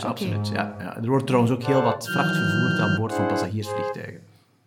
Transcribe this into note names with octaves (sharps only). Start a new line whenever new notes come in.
G#2
A4 C5 D5 F#5 A5
D#3 E3 F#3 F6 G6
D4 E4 G#4 C5 F#5
G#4 C5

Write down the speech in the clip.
ja, absoluut ja, ja. Er wordt trouwens ook heel wat vracht vervoerd aan boord van passagiersvliegtuigen.